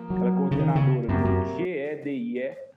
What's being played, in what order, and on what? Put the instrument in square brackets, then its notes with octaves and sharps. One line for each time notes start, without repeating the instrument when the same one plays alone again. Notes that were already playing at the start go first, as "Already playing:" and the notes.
Already playing: [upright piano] F3 A#3
[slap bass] F#3
C#3
D#3
C#3
[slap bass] F#2 [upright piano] C3 F#3 A#3
[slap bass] F#2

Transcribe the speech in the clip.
Ela é coordenadora do GEDIE,